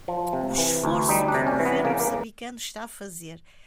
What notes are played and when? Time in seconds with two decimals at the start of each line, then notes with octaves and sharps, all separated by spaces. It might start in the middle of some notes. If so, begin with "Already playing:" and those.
0.08 F3
0.33 C3
0.58 E3
0.84 D2
1.09 G3 D#4
1.28 D4
1.34 C3
1.47 C#4
1.59 E3
1.65 B3
1.85 C#3 A#3
2.00 A#3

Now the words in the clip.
O esforço que o governo moçambicano está a fazer